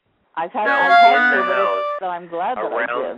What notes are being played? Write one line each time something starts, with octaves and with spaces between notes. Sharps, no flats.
C#4
F5
B3
D5